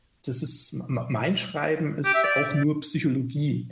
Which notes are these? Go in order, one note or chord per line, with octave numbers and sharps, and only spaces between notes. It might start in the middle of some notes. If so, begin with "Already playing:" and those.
G4
E5
D5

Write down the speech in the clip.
das ist mein Schreiben ist auch nur Psychologie.